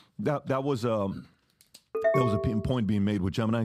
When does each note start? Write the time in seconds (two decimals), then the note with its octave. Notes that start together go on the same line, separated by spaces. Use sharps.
1.95 A4
2.04 E5
2.14 G4